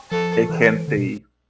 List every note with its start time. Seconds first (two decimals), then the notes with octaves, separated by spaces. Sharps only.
0.11 F3 A4
0.49 E3
0.88 D3
0.98 B2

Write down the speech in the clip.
Hay gente y